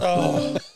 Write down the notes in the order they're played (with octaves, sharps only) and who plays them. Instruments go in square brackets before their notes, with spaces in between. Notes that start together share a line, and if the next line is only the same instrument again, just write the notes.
[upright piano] D3 C4 C5
D5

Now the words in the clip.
Oh,